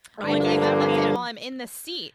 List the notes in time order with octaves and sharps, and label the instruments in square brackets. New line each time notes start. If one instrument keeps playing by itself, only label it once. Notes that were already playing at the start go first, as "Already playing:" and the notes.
[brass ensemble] G2 D3 F3 A#3 D4